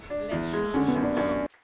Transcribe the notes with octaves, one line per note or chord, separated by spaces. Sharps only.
D4
E2
G#3
D3 C#4
B3
F#2
D4
F#2 D4